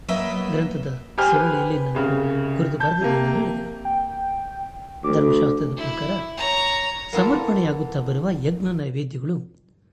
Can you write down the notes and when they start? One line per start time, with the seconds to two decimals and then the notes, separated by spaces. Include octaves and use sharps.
0.08 F#3 A#3 B3 B4 D#5 E5
1.18 G4 C5 G5 G#5 F6
1.34 B4
1.95 C2 C#3
2.80 A5 G6
3.01 C3 A#3
3.85 G5
5.04 D2 D6
5.77 E4
6.37 C#5 A#5
7.13 A#3 B3 E4 F4 A4